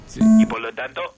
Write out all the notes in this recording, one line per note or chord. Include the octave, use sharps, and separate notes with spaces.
A3